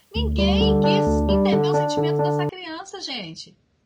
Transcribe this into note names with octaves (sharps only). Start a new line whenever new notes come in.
D2
G3
D3
D4
D2
G3
D3
D4
D3
D4